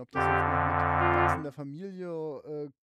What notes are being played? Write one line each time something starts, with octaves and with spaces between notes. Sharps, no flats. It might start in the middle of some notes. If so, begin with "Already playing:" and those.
F2 D3 G4
F4